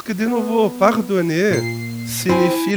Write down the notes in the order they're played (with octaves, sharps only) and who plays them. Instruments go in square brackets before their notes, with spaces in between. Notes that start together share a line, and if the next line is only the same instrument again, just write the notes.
[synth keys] B3
A#2 C7
[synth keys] C4 [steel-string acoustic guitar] E4 G#5